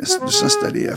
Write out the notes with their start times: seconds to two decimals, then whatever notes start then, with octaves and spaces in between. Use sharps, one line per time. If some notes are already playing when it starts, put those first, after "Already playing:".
0.08 F#4
0.19 C4
0.31 G#4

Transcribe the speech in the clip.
de s'installer à